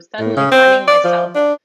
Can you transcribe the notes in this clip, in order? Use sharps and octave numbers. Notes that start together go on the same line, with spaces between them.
A2
C#3
C4
D5
F3
D4